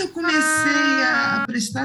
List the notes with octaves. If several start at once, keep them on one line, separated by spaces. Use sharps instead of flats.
F4
D#4
D#4
C#4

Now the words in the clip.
eu comecei a, prestar